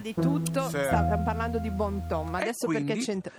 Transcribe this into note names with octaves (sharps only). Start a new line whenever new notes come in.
F2 E3
E2 F5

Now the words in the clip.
di tutto Sì. stiamo parlando di bon ton, ma E adesso quindi, perché c'entra...